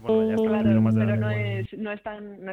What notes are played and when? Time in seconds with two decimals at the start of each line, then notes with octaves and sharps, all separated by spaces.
0.09 A3
0.37 A3
0.65 A2